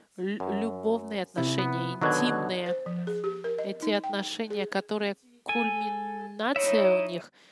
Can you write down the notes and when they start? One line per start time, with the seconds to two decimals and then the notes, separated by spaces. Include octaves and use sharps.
0.40 F#2
1.38 C3 E4
1.59 B3
2.01 B2 D3 D#3 F#3 F#6 G#6
2.66 C5
2.86 F3
3.07 G#4
3.24 G4
3.44 A#4
3.58 D#5
3.82 D#4
4.04 G5
4.50 G#4
5.49 A4 G#5
6.56 D#4 E4 C#5 E5